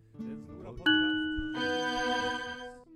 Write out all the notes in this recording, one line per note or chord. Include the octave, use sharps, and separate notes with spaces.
D#4 F#6 F#7
B3 G6